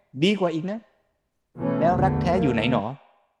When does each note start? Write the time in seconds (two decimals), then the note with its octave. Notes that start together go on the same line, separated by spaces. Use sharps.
1.57 B2 E3 A3 C#4
1.93 A#1 E2 D3 A3
2.28 D3 A3 A#3